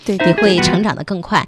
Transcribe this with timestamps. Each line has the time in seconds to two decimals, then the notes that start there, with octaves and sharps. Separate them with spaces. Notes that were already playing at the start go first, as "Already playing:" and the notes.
0.20 D#4 C5 E5
0.38 G#4
0.58 E3 F3 G3 B3 F#4 B4